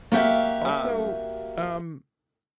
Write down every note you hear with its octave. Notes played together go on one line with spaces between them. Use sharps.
A#3 F#4 G4 E5 F5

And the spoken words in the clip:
Also, um,